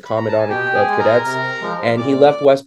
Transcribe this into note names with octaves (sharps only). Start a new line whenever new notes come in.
B5
A#5
A5
G#5
B2 G4 G5
G#4 G#5
G#3
A#4 A#5
C3 A#4 A#5
F3 G#3
A#2 D5 D6